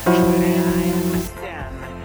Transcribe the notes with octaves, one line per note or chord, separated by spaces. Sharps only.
F3 F#3 E4 F#4